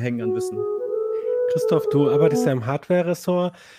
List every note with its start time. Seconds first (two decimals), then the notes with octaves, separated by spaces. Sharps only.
0.19 F#4
0.54 G#4
0.79 B4
0.90 A4
1.24 B4
1.60 A4
1.85 G#4
1.95 A4
2.31 B3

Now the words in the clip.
hängen an Wissen. Christoph, du arbeitest ja im Hardware-Ressort.